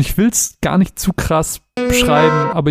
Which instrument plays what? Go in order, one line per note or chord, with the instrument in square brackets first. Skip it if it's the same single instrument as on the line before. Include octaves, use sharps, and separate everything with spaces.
[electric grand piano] B3
[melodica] A#4 C5 E5